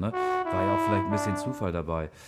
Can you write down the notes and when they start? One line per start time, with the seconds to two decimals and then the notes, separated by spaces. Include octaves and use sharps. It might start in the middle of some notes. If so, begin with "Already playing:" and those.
0.13 F#4
0.45 E4
1.11 D4